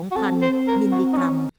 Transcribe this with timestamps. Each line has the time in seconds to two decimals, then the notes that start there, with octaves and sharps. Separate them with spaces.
0.11 F#4
0.16 C4 A4
0.42 C5
0.67 A#4
0.91 F#4
1.13 D#4
1.17 C#4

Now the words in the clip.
2,000 มิลลิกรัม